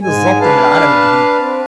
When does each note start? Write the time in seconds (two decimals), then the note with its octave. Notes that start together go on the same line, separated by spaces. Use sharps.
0.01 G#2 G#3 G#5
0.41 D4 B4 F5 A5
1.38 C4